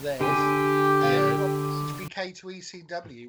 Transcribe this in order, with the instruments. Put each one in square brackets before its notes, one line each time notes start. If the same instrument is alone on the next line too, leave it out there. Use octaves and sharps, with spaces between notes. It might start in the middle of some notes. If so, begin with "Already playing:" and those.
[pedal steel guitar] D3 G#5 [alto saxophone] G4